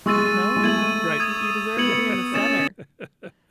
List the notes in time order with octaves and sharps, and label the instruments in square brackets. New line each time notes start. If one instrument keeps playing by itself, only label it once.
[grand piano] G#3 [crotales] C#6 E6 A6 D#7
[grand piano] G#3
[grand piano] A3 [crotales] G#6 D#7 F#7
[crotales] D#6 G#6 D#7
[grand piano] B3 [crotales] G#6 C#7 F#7
[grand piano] C#4 [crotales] D#6 A6 E7